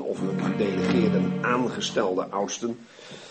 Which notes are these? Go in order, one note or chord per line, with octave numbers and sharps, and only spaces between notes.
G2 D3 F#3 A#3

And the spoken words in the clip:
of hun gedelegeerden aangestelde oudsten.